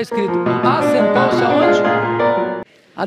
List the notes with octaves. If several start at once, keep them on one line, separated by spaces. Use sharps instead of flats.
A#3
F3
B2
B2
D4
G#3
B2 F#4
B2
F#4
D4
F4 G#4
G#3
A#2 F4 G#4
A#2
B3 A#4 D5
F#3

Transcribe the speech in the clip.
escrito, assentou-se aonde? À